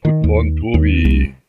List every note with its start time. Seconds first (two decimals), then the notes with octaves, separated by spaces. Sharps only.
0.05 D#3
0.24 D#2
0.74 D#2
1.05 C2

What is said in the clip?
Guten Morgen, Tobi.